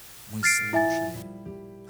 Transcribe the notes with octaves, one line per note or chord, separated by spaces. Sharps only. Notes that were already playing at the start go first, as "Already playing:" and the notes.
F6 A6 C7 D7
E4 E5 G#5 A6